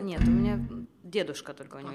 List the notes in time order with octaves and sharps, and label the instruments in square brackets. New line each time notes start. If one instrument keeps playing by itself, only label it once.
[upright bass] F1 A#3